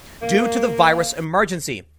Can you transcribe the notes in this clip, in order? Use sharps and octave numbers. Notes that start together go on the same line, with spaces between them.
A#3